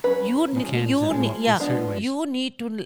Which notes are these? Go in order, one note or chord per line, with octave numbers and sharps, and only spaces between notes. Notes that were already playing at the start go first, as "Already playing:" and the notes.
F#3 C#4 B4
F3 G#3 C#4
F3 G#3
F3 G#3 B3 D4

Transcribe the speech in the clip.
you you in ne- what- in yeah you need to